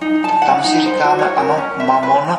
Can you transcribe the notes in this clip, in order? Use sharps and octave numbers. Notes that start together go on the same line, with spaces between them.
D#4
A5
F#5
D#4
C5
F#4
C#5
A#4
C#4
E5
B4